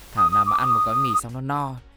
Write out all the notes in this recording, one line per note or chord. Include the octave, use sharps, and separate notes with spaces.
D#6
D#6
D6
D#6